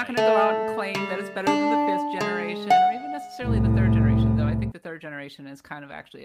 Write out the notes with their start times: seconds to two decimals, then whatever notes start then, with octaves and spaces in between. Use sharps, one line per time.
0.17 A3
0.95 G3
1.47 D4
2.21 G#3
2.70 F#5
3.44 C2 A2